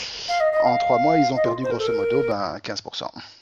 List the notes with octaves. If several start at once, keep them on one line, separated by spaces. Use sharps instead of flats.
F5
D#5
D#5
F5
D#5
F4
C5
A#4
A4
A#4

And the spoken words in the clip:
En trois mois, ils ont perdu grosso modo ben 15%,